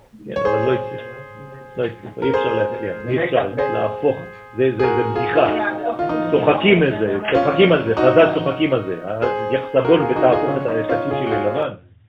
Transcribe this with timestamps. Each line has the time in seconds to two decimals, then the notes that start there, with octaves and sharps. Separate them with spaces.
0.36 C#5
0.45 G#4 C5
2.22 A#4
2.34 G#4 C5
3.58 G#4 C5
4.79 G#4
4.83 F#4 A#4
5.15 F4 G#4
5.36 F4
5.46 D#4 F#4
5.99 F4
6.09 D#4
7.34 C#4 F4
7.97 D#4 F#4
9.22 G#4 C5
9.85 F#4 A#4
10.00 F4 G#4
10.16 D#4 F#4
10.32 F4 G#4
10.48 C#4 F4
10.68 D#4
10.89 C#4 F4
11.11 F4 G#4
11.27 F#4
11.31 F4 G#4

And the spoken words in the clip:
כן, אבל לא הצליח. לא הצליח, אי אפשר להצליח, אי אפשר להפוך. זה, זה, זה בדיחה. צוחקים על זה, צוחקים על זה, חז"ל צוחקים על זה. יחסבון ותהפוך את הכושי ללבן.